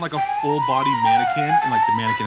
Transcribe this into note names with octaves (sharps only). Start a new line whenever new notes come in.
G5
G#5
A5
A#5
B5
C6
B5
A#5
G5
F#5
F5
F#5
G#5
A5
A5
A#5
B5
B5